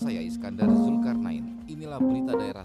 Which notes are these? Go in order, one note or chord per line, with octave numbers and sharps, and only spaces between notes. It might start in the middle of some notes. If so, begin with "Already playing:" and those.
A#3
G#3
A#3
C4
A#4